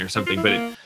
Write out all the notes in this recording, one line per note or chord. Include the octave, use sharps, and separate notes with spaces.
C4
F4
E4
A#3